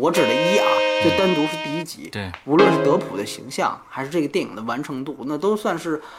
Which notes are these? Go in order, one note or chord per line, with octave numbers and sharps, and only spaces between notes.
D#4 C5
D#3 C#4 E4 G#4 C5